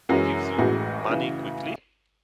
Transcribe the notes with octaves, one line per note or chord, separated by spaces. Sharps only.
F#2 E3 G#3 C#4 F#4
A1 A2 E3 G#3 F#4
C#3 E3